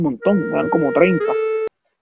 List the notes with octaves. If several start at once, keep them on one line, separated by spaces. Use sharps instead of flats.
A#4
G#4
A4